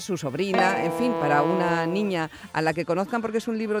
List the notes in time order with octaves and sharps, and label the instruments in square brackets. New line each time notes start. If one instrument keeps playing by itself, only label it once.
[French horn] E3 [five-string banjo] A#3 G5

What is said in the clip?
su sobrina, en fin, para una niña a la que conozcan, porque es un libro